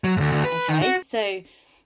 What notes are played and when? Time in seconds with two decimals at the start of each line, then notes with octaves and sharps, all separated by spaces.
0.04 F#3
0.17 D2 G#2
0.32 D2
0.45 B4
0.69 D#3
0.82 F#4